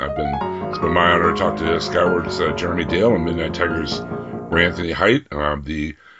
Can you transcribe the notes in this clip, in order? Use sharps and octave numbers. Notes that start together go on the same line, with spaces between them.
D#5
F5
F#5
G#5
F#2 A#5
G#1
D#6
F#2 C#6
F#2
D#6
G#2 C#6
G#1
G#1
F#3
F#1 F6
F#2
F#1
F#1
F#1
F3
F3
F2
D#6
A#2 F6
A#1
A#1
A#1
F1 F6